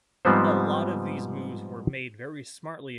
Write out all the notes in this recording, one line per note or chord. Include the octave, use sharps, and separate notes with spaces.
G#2 F3 G3 B3 C4 C5